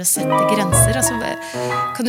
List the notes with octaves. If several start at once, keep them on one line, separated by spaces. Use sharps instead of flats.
D#3 C4
D#5 B5 D6
C#2 A#2 C#5 E5
E4 A#5
B2
G#5 D#6 B6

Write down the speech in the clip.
å sette grenser. Altså, kan